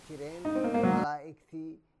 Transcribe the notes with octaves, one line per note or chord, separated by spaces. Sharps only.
D#4
C4
A#3
A#3
F#3